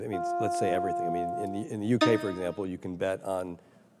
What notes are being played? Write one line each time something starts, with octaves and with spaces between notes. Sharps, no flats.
F4
D#4 D#6 A6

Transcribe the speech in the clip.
I mean, let's say everything. I mean, in the, in the UK, for example, you can bet on